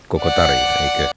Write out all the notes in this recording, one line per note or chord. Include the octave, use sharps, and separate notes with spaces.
D5 F#5